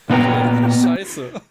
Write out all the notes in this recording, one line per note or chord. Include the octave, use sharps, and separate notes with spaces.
A#2 B3 B4 G5 A#5